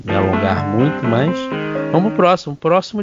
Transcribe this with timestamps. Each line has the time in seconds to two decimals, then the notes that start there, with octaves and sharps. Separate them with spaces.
0.09 A2 F3 A3
0.33 G#2 G#3 A3
0.57 D3
0.80 G2 G3 C4
1.04 F#2 F#3 A3
1.28 C4
1.52 D#3 G#3
1.75 C#4